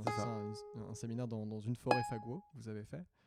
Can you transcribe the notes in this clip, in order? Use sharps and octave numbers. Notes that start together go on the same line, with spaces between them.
G#4
G#5